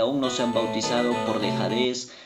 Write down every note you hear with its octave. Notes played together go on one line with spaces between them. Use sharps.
E3 B3 F#4
A4
A2 E3 A3
D#3 F#3 B3 A4
B4
A2 E3 B3 A4
G4
C3 F#3 A3
A3